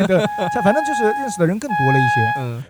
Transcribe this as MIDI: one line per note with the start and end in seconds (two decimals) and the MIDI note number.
0.25 1.46 80
1.70 2.41 80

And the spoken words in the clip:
的，像反正就是认识的人更多了一些，嗯。